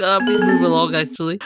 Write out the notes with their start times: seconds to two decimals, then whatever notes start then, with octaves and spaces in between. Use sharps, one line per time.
0.20 B3
0.27 G#4
0.34 A4
0.42 B3
0.49 C4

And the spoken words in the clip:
Uh, we move along actually.